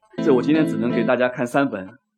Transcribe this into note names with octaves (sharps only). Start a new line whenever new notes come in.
E3 A3 C4 E4
E3 A3 C4 E4
E3 A3 C4 E4